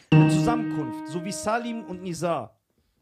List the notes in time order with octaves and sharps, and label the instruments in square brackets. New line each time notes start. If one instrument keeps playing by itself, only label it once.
[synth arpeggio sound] D#3 E7 [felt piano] D#4